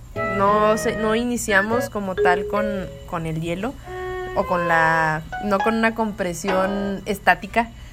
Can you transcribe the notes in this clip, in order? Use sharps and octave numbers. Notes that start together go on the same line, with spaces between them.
A#2 G#4 E5
E3 G3 A3 D#5
D#4 A6
A#2 B4 C#5 F#5
G#4
C#5
F#4
C5
F#5
G#5
E3 F#3 C#4 D#4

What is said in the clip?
No, se, no iniciamos como tal con, con el hielo, o con la no con una compresión estática